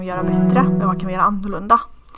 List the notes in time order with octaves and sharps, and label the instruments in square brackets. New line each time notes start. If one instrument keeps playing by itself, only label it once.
[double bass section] E3 F#3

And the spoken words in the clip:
vi göra bättre, vad kan vi göra annorlunda.